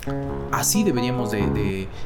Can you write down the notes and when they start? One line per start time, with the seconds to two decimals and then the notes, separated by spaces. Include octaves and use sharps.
0.07 C#3
0.30 C#2
0.52 C#2
0.75 B3
0.97 B3
1.18 G#3
1.41 C#2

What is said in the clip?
Así deberíamos de,